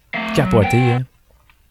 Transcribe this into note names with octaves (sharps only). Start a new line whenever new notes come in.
A3 F5
F#3
B3 G5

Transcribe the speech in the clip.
capoté, hein?